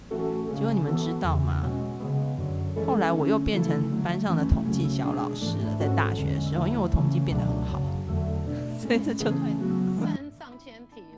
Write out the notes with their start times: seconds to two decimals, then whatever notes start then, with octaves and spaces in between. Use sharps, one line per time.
0.11 E3 A3 C#4 F#4 A4
0.48 C#3 G#3 C#4 G#4
0.86 E3 B3 F#4 A4
1.24 E2 C#3 E3
1.62 B2 G#3 C#4 F#4
2.00 C#3 G#3 B3
2.38 F#2 D3 F#3
2.76 E3 G#3 C#4 E4 A4
3.14 D3 A3 C#4
3.51 C#3 E3 A3 E4 A4
3.90 D3 F#3 A3
4.27 F#2 E3 A3 C#4
4.65 D2 C#3 F#3 A3 C#4
5.03 B2 G#3 D4 G#4
5.41 G#2 E3 A3 D4
5.79 G#2 G#3 C#4 F#4 A4
6.17 E2 D3 G#3 C#4
6.55 E2 D3 F#3 A3 E4
6.93 C#3 E3 A3 C#4
7.30 C#2 B2 F#3 A3 D4
7.68 F#2 C#3 F#3
8.06 E2 D3 F#3 A3
8.45 B2 A3 D4
8.82 A2 G#3 C#4
9.20 C#3 E3 A3 C#4 G#4
9.58 C#3 F#3 B3 F#4
9.96 E3 G#3 D4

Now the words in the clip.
结果你们知道吗？后来我又变成班上的统计小老师了。在大学的时候，因为我统计变得很好，所以这就三上千题，